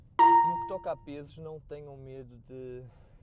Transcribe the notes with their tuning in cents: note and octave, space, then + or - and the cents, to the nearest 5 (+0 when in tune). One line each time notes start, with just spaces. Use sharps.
F4 -35 A#5 -5